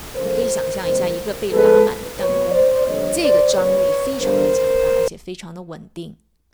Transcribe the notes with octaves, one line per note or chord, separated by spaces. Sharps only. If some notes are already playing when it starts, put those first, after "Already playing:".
C#3 F3 A3 A#4 C5
C3 D#3 G3 A#3
G#2 F3 G#3 B3 A4 B4
A#2 F#3 B3 B4 C#5
C5 D5
F2 D3 G3 A#3 C#5 D#5
C5 D5
C#3 F#3 A#3 B4 C#5
G2 D3 G3 B3 A#4 C5